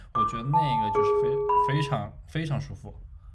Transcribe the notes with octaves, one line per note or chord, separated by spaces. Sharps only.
D6
A5
G#4
B5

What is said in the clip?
我觉得那个就是非非常非常舒服。